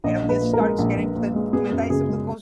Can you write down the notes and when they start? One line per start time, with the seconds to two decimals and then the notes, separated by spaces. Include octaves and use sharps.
0.04 A#1 D#5
0.23 A#1
0.29 B4
0.41 A#2
0.53 A#4
0.60 G#3
0.78 A#1
0.97 A#1
1.16 A#2
1.34 G#3
1.53 B3 G#4
1.71 F#2
1.90 C#3 G#4
2.09 G#3